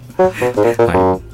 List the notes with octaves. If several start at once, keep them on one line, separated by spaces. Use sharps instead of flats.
F#3
B2
G#2
A#2
A#2
F#2